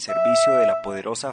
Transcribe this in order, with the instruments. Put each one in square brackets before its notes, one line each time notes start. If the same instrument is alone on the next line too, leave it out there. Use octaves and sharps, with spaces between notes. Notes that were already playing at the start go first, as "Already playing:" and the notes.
[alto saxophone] E5